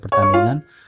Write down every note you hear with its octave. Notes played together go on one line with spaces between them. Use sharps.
C#5 C#6
C#5 C#6
F4 F5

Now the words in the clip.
pertandingan.